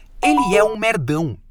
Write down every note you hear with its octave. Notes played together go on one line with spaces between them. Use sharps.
F#5
B5
A4